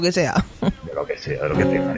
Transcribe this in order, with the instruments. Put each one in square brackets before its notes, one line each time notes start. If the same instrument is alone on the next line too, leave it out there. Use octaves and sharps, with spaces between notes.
[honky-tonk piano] C#3 F#3 C4 [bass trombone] C#4